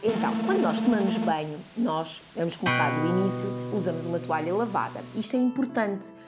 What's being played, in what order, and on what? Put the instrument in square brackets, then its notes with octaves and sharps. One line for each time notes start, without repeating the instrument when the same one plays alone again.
[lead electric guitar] A3 A#3
[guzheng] B2 B4 G5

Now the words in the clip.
Então, quando nós tomamos banho, nós vamos começar do início, usamos uma toalha lavada. Isto é importante,